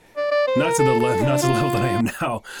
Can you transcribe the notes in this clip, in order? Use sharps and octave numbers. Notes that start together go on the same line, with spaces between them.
D5
D5
C5
A#4
A4
A4
D4
F4